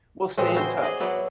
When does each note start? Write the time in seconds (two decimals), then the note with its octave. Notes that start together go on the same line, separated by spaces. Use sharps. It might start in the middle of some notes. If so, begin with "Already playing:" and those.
0.37 A2 E3 G#3 C4
0.56 E4 F#4 G#4 C5
0.82 G#4 D5 D#5
1.00 F#3 B3 E4 D5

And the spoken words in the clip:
we'll stay in touch